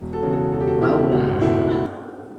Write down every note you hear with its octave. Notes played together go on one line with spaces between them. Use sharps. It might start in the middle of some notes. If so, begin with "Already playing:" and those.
Already playing: E1
F#4 A4
E2 C#3
F#4 A4
E1 A4
G4
F#4 A4
E2 C#3 E4 G4
C#2 F#4
B2 A3 E4
E4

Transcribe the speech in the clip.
Laula.